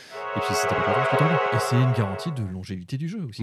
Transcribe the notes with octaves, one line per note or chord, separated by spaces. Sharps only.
G#4 A#4 C5 C#5 E5 F#5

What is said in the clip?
et puis si t'es pas content, tu t'en vas. Et c'est une garantie de longévité du jeu aussi.